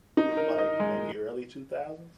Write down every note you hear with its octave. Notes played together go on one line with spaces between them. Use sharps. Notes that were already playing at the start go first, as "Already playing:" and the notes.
D#4
A#4
D#5
G#3